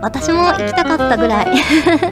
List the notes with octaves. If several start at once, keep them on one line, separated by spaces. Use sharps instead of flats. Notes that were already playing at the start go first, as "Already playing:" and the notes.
D#3
G#3
G4
G#3
F#5
C#4
C4
E4
A#3
F#4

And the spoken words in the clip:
私も行きたかったぐらい。